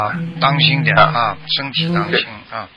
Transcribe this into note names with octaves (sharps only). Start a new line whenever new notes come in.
F3
E3
D#3
E3
F3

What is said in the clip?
好，当心点啊啊，身体当心啊。